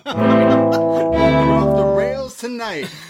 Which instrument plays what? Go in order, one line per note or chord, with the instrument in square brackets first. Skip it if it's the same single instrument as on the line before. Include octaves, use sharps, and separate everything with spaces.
[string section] A2 G3 C4 [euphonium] E3
[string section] D2 C3 A3 E4
[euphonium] G3